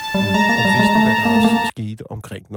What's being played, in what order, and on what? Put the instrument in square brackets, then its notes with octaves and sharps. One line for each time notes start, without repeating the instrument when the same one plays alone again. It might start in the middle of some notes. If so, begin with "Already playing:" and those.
Already playing: [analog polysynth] A5
[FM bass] G3
[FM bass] G#3 [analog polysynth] A#5
[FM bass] A#3
G3
G#3
A3
A#3
A3
A#3